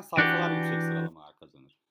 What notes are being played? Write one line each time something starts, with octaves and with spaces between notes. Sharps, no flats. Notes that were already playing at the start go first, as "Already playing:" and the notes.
E3 D4 F#4 G4